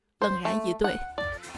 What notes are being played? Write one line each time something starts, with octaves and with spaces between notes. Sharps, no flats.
C5
A3
F#5
D5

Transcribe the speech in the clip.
冷然以对。